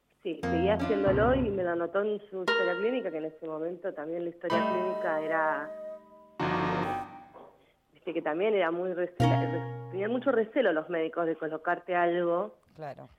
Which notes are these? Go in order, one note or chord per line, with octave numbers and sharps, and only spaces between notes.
F2 A#3
C#4 D4 F4
C#2 G2 B2
A#4
G3 A3 D#4 D#5 B5
G1 D3 F3 D#4 F#4 A#5
G5
B2 C#4 A#4 F5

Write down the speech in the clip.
sí, seguía haciéndolo y me lo anotó en su historia clínica, que en ese momento también la historia clínica era, eh, viste que también era muy, tenían mucho recelo los médicos de colocarte algo claro.